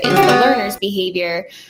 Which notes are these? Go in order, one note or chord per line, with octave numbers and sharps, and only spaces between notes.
B3
F#3
G4
F#4
B3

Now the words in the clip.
is the learner's behavior